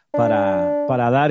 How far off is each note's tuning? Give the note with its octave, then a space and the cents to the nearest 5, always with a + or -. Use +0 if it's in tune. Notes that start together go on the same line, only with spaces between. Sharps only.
D4 -10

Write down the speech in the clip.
para, para, dar